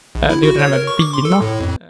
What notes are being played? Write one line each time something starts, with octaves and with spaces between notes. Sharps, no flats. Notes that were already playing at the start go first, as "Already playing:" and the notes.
A#1
E4
F#4
C#5
A#4
C#6
D6
C6
A4
A2
F2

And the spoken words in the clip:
eh, det gjorde det här med bina.